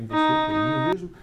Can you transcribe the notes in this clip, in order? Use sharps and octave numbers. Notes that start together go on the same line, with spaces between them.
D#4
D#4